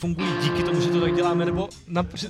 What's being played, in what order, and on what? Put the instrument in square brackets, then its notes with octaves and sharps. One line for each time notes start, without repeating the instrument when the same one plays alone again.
[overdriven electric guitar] D3 F3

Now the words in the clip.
fungují díky tomu, že to tak děláme, nebo na,